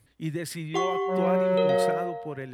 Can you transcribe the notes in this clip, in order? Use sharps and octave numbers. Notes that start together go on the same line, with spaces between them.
G4 F#5 C#6
F#3
A#4
F5